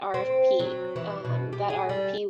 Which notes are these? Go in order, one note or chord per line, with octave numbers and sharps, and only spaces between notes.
C4
F#3
E3
B2
G4
G#4
G3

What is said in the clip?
RFP. Um, that RFP